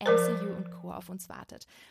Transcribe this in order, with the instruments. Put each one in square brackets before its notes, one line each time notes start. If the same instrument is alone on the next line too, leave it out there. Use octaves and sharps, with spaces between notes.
[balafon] F3 A#4 C5